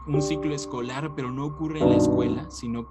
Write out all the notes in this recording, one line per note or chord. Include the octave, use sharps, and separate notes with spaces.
D4 G4
G#1 G2 B2 D4 D#4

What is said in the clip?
un ciclo escolar, pero no ocurre en la escuela, sino